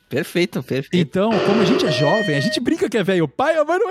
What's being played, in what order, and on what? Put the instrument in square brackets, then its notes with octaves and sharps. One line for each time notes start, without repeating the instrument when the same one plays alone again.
[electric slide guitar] F4 F#4 G#4 A4 B4 D5
D#5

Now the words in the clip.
Perfeito, perfeito. Então, como a gente é jovem, a gente brinca que é velho pai, mas não